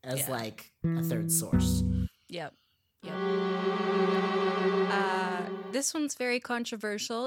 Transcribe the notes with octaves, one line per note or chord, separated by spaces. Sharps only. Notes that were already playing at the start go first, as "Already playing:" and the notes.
E3
C#2 G2 F#3 B3
F#3 G#3 G4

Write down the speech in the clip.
As Mm-hmm. Yeah. like a third source. Yep. Yep. Uh, this one's very controversial.